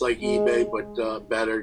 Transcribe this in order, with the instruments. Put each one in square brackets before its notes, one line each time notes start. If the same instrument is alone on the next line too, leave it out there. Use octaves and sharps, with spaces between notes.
[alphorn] G#3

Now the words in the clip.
like eBay but uh, better.